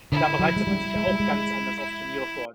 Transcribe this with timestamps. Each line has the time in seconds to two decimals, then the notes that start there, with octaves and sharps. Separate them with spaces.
0.12 D3 E4
0.39 F#3
0.56 G#3
0.67 G3
0.96 G#3
1.07 G3
1.20 G#3
1.79 E4